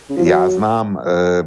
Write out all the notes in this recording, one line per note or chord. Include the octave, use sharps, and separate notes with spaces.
C#3
F3
F#3